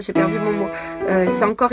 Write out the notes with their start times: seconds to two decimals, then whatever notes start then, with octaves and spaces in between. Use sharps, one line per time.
0.15 E3 E4
1.01 G4
1.11 F#3 F#4
1.27 B3 B4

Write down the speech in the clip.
j'ai perdu mon mot. c'est encore